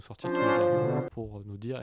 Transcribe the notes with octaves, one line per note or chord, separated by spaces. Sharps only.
F3 C#4 D4 C5
B2 D3